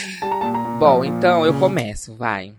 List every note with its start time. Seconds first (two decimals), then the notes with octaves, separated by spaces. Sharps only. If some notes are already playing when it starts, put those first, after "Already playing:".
0.22 G3 A5
0.31 A#5
0.41 A#2 A5
0.54 A#5
0.65 A#2
0.85 F3
1.06 A#2
1.27 A#2
1.48 C#3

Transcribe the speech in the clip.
Bom, então eu começo, vai.